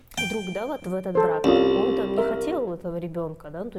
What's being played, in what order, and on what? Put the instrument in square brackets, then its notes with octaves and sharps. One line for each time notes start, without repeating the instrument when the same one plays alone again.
[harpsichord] G5
[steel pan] A4 C5
[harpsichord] C2 [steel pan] C#4 F4
[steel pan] A#4 E5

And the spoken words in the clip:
друг, да, вот в этот брак, он там не хотел этого ребенка, да, ну, то